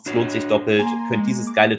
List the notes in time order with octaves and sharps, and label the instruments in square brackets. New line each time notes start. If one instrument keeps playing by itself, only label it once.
[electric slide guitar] D4 F#4 C#5
[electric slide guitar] A#3 [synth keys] G#5 A#5 C6
[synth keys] G#3
D6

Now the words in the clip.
es lohnt sich doppelt, könnt dieses geile